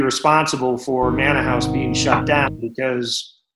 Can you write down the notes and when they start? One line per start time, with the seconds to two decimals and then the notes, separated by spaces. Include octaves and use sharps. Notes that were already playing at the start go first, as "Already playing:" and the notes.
1.03 G1 D#3
1.48 B2 B3 C4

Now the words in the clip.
responsible for Manna House being shut down because